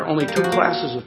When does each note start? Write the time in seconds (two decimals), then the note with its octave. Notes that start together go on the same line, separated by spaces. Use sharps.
0.20 G3
0.28 A#3
0.36 F3
0.44 F#4
0.52 A#3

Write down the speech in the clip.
are only two classes of